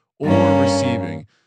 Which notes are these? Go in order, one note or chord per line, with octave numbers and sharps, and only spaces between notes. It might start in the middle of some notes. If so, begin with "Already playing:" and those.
G2 A#3 C#4